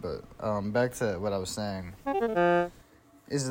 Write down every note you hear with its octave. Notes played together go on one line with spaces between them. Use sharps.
C#4
G4
A#3
A3
F3